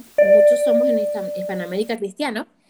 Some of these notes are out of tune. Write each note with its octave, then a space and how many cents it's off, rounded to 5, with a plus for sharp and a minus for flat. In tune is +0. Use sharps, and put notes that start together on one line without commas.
D5 +10